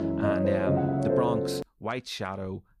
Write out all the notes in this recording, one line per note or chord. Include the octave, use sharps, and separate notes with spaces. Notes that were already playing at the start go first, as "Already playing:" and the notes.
Already playing: F#2 E3 G#3 C#4 E5
D#5
C#5
C5
C#5
C#2 C#3 F#3 D#5
F#5
E5
C#5
A4
C5